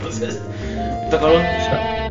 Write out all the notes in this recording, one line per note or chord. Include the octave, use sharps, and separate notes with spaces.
A2
F5
F2 A3